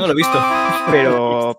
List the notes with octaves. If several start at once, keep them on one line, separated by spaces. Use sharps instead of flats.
C4 D6
D#6
D6
E4 D#6
D6
C4 D#6
D6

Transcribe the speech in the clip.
no lo he visto. pero,